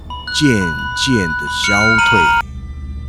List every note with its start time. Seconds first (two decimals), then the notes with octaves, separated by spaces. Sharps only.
0.10 B5
0.28 F#6
0.44 F#6
0.61 B5
0.79 B5
0.96 F#6
1.13 F#6
1.30 B5
1.47 B5
1.64 F6 C#7 F7
1.81 F6
1.98 A#5 D#7 F#7
2.15 A#5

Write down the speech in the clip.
渐渐的消退，